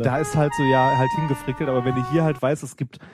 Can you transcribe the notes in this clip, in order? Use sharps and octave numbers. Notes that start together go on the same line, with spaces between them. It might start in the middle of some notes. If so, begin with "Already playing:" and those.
G#4
A#5
D4
F#4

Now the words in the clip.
Da ist halt so ja halt hingefrickelt, aber wenn du hier halt weißt, es gibt,